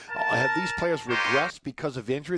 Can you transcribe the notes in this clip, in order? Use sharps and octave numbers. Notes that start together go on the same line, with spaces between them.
A#4 A5
D#4 F4 G4 A#4 C5 C#5